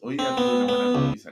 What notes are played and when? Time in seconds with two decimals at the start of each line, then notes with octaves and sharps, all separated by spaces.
0.19 C4
0.37 B3
0.69 B3
0.95 C#2